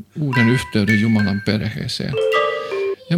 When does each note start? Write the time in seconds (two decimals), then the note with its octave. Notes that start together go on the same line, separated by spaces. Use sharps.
0.33 B5 G6 B6
0.88 A6 C#7
1.19 G6
2.13 A4 C5
2.32 A#4 D5 D6 D#6 B6 F7
2.72 G4